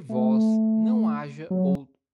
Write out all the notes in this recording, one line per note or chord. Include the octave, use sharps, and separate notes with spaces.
A3
F#3